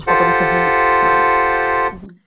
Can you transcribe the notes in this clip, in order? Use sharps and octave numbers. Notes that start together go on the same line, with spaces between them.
F4 G4 A4 C5 F#5